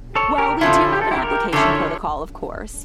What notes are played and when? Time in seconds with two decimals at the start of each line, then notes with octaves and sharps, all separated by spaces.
0.15 A4 C#5
0.38 G4 A#4
0.61 D3 F3 C#4 E4 F4 A4
0.92 G4
1.01 A4
1.11 E4 G4
1.22 G4 A#4
1.53 D3 F3 C#4 E4 A4 C#5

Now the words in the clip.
Well, we do have an application protocol, of course.